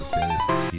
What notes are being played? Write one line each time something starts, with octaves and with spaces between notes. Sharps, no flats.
F5
G5
A5
B5
C3 F3 C4 E4 C6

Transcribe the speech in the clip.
ustedes y